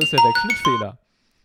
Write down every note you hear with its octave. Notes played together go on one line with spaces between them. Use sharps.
F7
A#5
F#6
C#7
C6